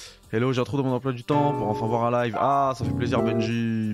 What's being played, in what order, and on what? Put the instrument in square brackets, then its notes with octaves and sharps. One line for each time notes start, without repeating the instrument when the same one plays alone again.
[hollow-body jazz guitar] B2 D4 [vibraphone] G#4 A5
[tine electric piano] F5 F#5 A5 C6
F#2 C3 D#3 A3 B3 C#4
A3 A#3 F4 G4 A#4 E5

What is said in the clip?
Hello, j'ai trou dans mon emploi du temps pour enfin voir un live. Ah, ça fait plaisir, Benji.